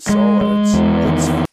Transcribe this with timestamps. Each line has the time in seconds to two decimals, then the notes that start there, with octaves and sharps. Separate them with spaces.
0.09 G#3
0.41 G#3
0.73 E2
1.05 D#3